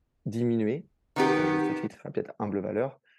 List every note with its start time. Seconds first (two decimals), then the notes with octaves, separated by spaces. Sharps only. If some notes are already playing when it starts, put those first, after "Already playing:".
1.16 D#3 B3 G4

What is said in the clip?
diminuer, à juste titre, à peut-être humble valeur,